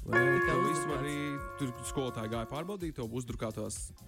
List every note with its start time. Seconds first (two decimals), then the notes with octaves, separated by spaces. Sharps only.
0.13 F4 C#5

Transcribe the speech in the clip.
vai ne? Un Tā kā visu arī tur skolotāji gāja pārbaudīt, to uzdrukātos